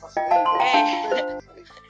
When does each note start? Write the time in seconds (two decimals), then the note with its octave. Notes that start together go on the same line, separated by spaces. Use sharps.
0.17 F4 D#5 G5
0.31 C5 F5 A5
0.45 A5 C6
0.55 F4 G5 A#5
0.74 D4 F5 A5
0.93 F4
1.11 C5